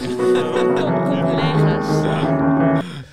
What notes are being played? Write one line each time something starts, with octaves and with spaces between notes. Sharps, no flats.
B2
F#3 B3 F#4
B2
F#3 B3 F#4
F#1
F#2 E3
F#1
F#2 E3
D#2
D#3 G#3
D#2
D#3 G#3
D#2
C#3 E3
D#2
C#3 E3